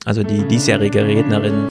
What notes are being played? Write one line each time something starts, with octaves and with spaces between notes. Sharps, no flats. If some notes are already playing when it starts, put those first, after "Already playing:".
A3
C#3
D4
D4
D4
C#3
D4
A3
C#4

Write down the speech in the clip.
also die diesjährige Rednerin